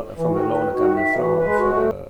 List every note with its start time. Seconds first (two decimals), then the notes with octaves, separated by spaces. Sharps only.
0.17 E3
0.28 D#3 F#4
0.50 B4
0.72 D#3 F#4
0.93 E5
1.15 E3 F#4
1.37 B4
1.43 G#3
1.59 F#4
1.73 A3